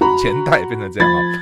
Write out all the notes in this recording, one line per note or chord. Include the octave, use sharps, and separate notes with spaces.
F#4 A#5 B5
F3 B5 G#6 A6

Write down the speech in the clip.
前代变成这样哈。